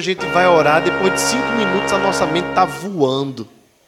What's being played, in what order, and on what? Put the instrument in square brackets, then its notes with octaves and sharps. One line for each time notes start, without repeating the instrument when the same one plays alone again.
[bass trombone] C#2 [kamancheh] A#4 F6